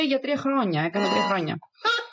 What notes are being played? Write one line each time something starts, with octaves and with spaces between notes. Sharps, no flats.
A#3 C#4 D#5 B5 F6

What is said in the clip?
για τρία χρόνια. Έκανε τρία χρόνια.